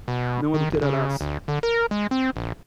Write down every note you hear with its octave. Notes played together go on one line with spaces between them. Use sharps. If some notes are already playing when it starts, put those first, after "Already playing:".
B2
D#3
E1
C#3
D2
D3
A#4
G#3
C4
A#1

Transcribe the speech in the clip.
Não adulterarás.